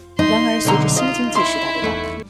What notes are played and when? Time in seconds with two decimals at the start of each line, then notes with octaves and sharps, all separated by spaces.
0.19 D#4 C6
0.65 B1 D3 A#5
0.97 F4 D#5
1.35 E4 C6
1.82 E2 A3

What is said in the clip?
然而，随着新经济时代的到来，